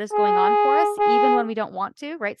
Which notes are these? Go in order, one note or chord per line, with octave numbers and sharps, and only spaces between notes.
G#4
G#4